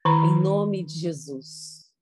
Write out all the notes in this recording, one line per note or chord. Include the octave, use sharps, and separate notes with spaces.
D#3 E4 B4 A#5 B5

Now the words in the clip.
Em nome de Jesus.